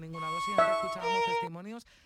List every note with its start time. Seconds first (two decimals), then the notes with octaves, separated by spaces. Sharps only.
0.16 C#6
0.58 E5
1.00 A#4